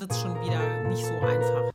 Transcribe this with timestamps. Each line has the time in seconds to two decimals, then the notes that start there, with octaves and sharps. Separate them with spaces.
0.09 A#2 G#4
0.35 A#4
0.48 A#2
0.60 A4
0.85 A#2
1.03 A4
1.22 A#2 B4
1.41 A#4